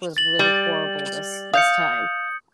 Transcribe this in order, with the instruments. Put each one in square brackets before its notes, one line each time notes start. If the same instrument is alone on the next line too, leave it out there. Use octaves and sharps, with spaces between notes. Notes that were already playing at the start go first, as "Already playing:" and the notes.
[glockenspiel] A6 F#7
[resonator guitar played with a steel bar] G3
[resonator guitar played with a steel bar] F5 [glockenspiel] D#6 G6 C#7